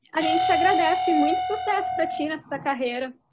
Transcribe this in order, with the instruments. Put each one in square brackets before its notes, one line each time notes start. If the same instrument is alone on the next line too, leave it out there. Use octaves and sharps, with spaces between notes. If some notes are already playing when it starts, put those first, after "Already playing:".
[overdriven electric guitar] F5 F#5